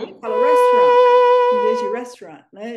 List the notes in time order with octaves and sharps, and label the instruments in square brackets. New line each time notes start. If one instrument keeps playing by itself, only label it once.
[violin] B4